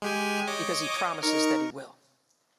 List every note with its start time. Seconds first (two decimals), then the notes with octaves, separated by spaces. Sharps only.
0.02 G#3 G4 G#5
0.47 C#5 D#5 D6
1.23 D#4 A#4 C#6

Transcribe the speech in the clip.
because He promises that He will.